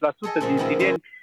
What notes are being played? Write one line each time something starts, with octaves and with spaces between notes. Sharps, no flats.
G#4 A4 D#5
A#2 C#3 F3 G3 C4 C#4
D#3 F3 A#3 B3 E4
F#2 C#3 F#3 G#3 E4 C5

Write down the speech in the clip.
30% din sirieni